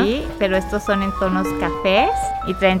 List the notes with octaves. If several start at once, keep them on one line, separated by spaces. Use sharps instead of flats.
E4
G#5
D#6
C#6
D4
A#4
C6
G5
E6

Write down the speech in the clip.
aquí, pero estos son en tonos cafés y traen